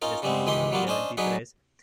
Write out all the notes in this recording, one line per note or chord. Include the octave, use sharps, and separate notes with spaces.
C#4 D#4 F4 A#4
C#3 G3 G#3 B3 C4
C#2 D#3 E3 G#3 G4 C6
F#3 G3 A#3 B3 F4
C#4 D4 C5 D#5
F#3 D4 D#4 G#4 B4